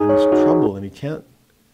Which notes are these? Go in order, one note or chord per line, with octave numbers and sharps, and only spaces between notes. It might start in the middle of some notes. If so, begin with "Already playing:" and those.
Already playing: D#4 G#4
C#5
D#4 F#4